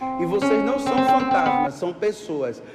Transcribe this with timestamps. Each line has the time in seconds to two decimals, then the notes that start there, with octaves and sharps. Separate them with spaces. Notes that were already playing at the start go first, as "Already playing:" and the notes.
Already playing: C4
0.42 C#4
0.86 C4
0.97 C4
1.08 C4
1.20 C4
1.31 C4
1.46 B3